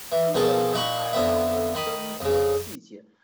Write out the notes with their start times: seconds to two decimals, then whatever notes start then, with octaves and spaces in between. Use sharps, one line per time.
0.12 E3
0.35 B2 D#3 F3 G#4 A4
0.73 A#2 D#4 F#4 B5 C#6
1.13 F2 D3 B3 E5
1.75 D#3 B5 D#6
2.20 F2 C#3